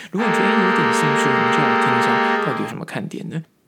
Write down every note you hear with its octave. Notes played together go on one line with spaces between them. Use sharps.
G#3 A#3 G4 A4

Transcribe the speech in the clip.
如果你觉得诶有点兴趣，我们就来听一下到底有什么看点呢？